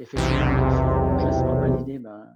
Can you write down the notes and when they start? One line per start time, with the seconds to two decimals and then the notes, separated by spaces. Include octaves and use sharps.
0.16 B1 E2 C3